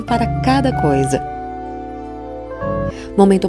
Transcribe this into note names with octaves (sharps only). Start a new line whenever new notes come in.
C#2 C#3 E3 F5
F#5
C5
A1 G2 D3 C#5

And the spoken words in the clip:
para cada coisa. Momento